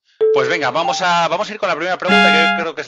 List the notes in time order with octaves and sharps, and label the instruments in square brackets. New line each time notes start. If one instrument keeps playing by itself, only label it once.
[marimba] A4
G5
[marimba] G3 G#4 [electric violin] F5 G#5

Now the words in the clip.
Pues venga, vamos a, vamos a ir con la primera pregunta que creo que es